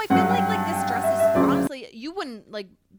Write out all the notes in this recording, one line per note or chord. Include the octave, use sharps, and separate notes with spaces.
G2 F#3 F#5
G5
A5
G5
F#5
E5
E5
D2 C#3 F#3 D5